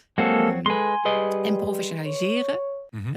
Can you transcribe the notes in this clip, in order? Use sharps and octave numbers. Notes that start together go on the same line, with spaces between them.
F#3 G#3 A#3 C4 F#4 A4
G#3 A4 B4 G#5 C6
G3 G#4 B4 D#5
C#5